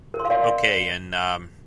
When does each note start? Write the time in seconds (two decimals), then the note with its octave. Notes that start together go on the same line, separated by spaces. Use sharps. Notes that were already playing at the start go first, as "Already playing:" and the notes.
0.14 A#4
0.19 C6
0.25 F5
0.30 D5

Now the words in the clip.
Okay, and um,